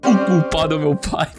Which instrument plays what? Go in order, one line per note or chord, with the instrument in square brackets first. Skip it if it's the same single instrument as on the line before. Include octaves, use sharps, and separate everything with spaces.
[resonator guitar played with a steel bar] C4 C#4 G4 C5 D5